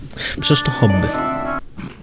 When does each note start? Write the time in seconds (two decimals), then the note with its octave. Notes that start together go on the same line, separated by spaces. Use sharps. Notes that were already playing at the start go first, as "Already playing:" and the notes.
0.41 D4
0.66 C3 G#5
0.90 D#4 D5
1.13 D3 C4 F4 E5
1.45 C#4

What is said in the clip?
Przecież to hobby.